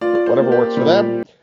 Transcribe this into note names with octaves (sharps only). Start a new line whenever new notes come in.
F4 D5
D5
C5
A#3
G4
A#2 G3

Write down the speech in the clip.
whatever works for them.